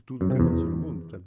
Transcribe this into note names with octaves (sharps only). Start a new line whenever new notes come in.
F#2
C3
E2